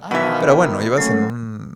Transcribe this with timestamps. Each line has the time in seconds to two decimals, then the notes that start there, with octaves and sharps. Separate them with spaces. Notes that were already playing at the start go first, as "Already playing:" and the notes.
0.11 B2 D#3 E3 B3 E5
0.97 F#3 A3 A#3 C#4 A4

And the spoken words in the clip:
Ajá. Pero bueno, ibas en un.